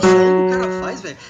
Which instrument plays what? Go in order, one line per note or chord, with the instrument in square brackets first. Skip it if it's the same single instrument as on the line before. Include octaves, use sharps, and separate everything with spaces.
[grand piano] F#3